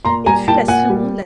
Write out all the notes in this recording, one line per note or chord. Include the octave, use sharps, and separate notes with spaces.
A#2 A#5 C6
G3 G#5 A#5
A#2 G5 A5
A#2 F#5 G#5
G3